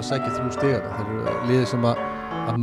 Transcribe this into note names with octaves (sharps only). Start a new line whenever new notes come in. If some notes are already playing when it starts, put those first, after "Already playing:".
Already playing: B2 D3
E5
F1 E5
D#5
F#1 D5
F#1
G2 C#5
G2
D2 C#5
E3